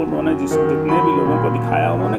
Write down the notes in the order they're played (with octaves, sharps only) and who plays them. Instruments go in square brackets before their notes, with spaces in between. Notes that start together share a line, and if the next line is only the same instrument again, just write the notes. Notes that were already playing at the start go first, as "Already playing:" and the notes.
Already playing: [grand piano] F#2 F#3
F#2
D#3
F#3 B5
A#2
A#2
F#3